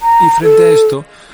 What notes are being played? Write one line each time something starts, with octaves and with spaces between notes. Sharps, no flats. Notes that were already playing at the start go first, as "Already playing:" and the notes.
A#5
A4